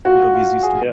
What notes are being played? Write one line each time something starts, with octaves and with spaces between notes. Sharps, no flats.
F4 F#4
F4
G#4